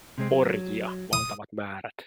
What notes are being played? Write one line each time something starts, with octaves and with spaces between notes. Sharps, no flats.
C3 G#3 C4
F#3
D#6